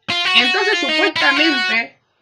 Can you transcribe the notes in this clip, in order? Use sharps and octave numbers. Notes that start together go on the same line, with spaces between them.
F4
F#4
F#4
F4
D#4
E4
F4
F#4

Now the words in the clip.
Entonces, supuestamente,